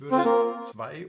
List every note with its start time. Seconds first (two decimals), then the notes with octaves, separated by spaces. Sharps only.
0.12 C4
0.18 F4
0.24 A#3